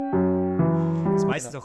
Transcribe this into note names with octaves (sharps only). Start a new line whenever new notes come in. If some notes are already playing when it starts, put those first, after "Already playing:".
Already playing: C#4 G5
F#2
E3
G3